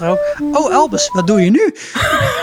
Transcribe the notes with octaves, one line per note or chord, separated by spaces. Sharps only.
D5
D4
F#4
D5
B5
E5